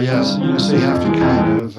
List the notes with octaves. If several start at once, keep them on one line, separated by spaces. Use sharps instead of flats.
C#3 G3 C4 G4
G2
F3 C4
G2
F3 C4
F2
E3 G#3
F2
E3 G#3